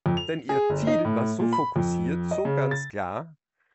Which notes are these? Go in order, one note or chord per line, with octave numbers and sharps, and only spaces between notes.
F2
F7
G#4
G1
D#4
A2
A#2
B5
F2
D#5
C#3
A6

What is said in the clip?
Denn Ihr Ziel war so fokussiert, so ganz klar,